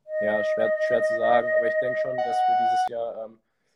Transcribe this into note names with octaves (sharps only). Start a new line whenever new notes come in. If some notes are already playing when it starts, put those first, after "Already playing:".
D#5
F#5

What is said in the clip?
ja schwer, schwer zu sagen, aber ich denke schon, dass wir dieses Jahr ähm,